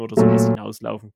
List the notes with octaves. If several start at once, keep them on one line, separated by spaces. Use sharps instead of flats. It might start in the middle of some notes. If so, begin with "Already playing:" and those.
A#2 F#3 A3